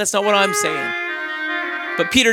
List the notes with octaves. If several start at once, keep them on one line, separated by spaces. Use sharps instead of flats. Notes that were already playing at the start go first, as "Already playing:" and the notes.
G4
G#4
F4
D#4
D#4
F4
C#4
D#4
F4
G4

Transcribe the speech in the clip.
that's not what I'm saying. But Peter